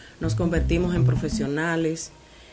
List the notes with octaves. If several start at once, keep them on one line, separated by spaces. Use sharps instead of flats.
A2
F#3
C2
F2
G#3
B2
G#3
A3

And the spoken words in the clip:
nos convertimos en profesionales.